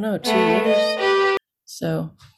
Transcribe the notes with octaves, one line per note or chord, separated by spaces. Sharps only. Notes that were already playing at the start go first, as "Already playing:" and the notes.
A3 B3
D#5
G4 B4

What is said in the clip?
know, two years. So